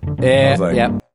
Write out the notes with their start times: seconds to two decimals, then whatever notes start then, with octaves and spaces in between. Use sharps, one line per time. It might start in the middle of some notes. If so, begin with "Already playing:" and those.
0.03 F1 D3
0.18 F#1 F#2 B2 C#4
0.33 G#2 C#3 E3
0.54 F3
0.70 B1 F3 G#3
0.85 G2 G3 A#3 D4